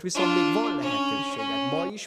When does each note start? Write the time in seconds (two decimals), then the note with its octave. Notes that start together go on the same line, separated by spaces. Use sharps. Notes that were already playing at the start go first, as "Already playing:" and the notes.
0.14 D4 F4
0.81 C#4 C#5
1.36 C#4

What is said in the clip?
viszont még van lehetőséged, ma is,